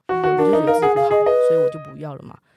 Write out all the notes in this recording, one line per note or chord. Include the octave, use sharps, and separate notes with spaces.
F#4
F#4
D4 A#4
D#4
A#4 F5
G#4 F#5
G#4 F5
G#4 D#5
B4 D#5